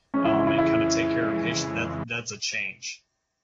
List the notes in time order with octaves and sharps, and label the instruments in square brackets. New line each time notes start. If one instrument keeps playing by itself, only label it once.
[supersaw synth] F2 C#3 E3 G#3 [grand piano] C#4
[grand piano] E4
E4
E4